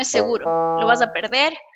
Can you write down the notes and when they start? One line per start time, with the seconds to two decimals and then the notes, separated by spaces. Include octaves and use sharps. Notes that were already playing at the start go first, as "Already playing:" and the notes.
0.14 G#2
0.45 E3